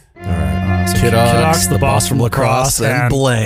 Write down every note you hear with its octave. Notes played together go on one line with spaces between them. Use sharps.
F#2 F4